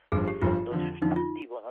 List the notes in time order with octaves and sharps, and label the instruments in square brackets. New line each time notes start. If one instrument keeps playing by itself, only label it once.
[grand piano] G1 G2 F3 [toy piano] G#4
[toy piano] G4
[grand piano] G1 G2 F3 [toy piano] F4
[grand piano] F2 D3 F3
[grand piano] F2 D3 F3 [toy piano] D#4
[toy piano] F4